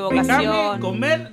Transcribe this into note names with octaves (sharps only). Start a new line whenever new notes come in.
E2 C4
A#2